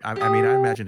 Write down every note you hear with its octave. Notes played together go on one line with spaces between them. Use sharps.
G4 D#6